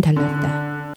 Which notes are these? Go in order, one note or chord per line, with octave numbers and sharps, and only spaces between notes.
D3